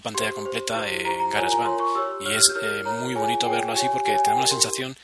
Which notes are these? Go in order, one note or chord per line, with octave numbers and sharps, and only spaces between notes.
G4 C5 C6
G4 C5
E4 G4 C5
E4 G4 C5 A#5
A#5
F4 A#4 C#5 G#5
A#5
F4 A#4 C#5 C6
C#6
G4 C#5 E6
G4 C#5 F6
G6
E4 A#4 C#5 F6
E4 A#4 C#5 A#5
F4 G#4 C#5 G#5
F4 G#4 C#5 G5
G4 C#5 G#5
G4 C#5 G#5
G#5
G5
E4 G4 A#4
C6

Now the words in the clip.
pantalla completa en GarageBand y es muy bonito verlo así porque te da una sensación